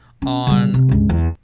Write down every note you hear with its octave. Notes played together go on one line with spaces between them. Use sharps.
C#4
C#3 G3
C3
C#2 G2
E2